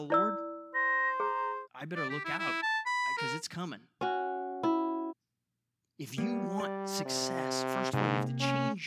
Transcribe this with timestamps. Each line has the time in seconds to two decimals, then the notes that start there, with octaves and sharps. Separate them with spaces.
0.10 E4 D5 E6
0.74 C5 A#6
1.20 G#4 A#5
1.96 D5
2.10 G4
2.25 E4
2.39 E4
2.62 A5
2.86 B5
3.17 A#4
4.01 C#4 F#4
4.63 E4
6.18 G3 A#3 B3
6.60 D5
7.06 C3
7.93 G#2 C3 A#3
8.41 C#4